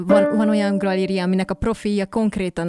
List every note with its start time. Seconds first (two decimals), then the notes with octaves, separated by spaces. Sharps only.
0.09 D4 D5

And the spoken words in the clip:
van, van olyan galéria, aminek a profilja konkrétan